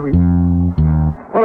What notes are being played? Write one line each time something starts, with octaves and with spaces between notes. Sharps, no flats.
F2
D#2